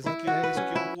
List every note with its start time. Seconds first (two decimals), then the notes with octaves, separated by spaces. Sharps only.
0.06 E4
0.27 F#4
0.43 B4
0.57 C#4
0.75 E4